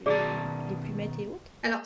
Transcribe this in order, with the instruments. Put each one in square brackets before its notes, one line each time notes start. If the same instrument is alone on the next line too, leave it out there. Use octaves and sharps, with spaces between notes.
[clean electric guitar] B2 D#3 A5 [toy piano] G#4 D5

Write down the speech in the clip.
les, plumettes et autres Alors